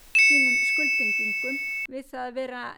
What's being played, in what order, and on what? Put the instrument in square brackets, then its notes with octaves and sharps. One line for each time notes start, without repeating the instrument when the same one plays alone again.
[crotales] C#7 E7